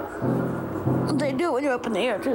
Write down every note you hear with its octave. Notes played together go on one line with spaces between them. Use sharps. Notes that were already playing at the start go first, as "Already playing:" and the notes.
C2 C3 F3 A#3 C#4
C2 C3 F3 A#3 C#4